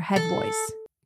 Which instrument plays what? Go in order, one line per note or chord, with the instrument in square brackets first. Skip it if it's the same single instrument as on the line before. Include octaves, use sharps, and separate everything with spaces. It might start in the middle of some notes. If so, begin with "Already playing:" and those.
[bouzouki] A4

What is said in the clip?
head voice. You